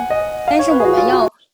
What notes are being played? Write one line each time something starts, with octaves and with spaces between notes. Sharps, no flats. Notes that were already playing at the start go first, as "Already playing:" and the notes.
Already playing: F#5 G#5
D#5
F5
C#5
B4
G#4
F#4
F4
F#4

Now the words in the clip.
但是我们要